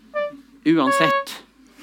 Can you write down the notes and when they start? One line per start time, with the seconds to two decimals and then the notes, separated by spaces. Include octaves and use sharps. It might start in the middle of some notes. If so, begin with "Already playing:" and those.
0.15 D5
0.87 C#5